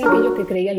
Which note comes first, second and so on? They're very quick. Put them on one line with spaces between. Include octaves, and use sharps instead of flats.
D4 A#4 F#3 F#4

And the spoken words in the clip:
aquello que creían